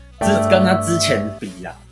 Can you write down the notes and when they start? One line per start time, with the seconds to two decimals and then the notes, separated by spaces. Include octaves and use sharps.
0.21 G2 A3 G4 D5 E5 G5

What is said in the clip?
之跟他之前比啦，